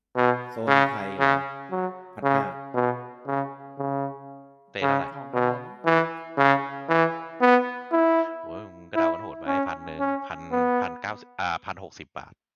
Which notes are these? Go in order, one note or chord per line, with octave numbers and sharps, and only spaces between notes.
B2
C#3
C#3
F#3
C#3
B2
C#3
C#3
C#3
B2
E3
C#3
E3
B3
E4
E4
C#4
C#4
B3